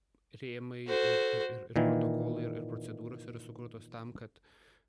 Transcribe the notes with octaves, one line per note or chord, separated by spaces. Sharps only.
F#4 A4 C5
A#2 D#3 E3